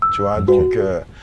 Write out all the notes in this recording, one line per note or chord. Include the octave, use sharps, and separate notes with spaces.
E6
F#4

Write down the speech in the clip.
Tu vois, donc euh,